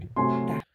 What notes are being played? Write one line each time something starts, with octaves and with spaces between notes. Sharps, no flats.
C3 F#3 A3 G#5 C6